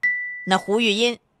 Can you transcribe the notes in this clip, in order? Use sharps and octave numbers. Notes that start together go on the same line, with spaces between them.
B6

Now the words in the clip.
那胡玉英，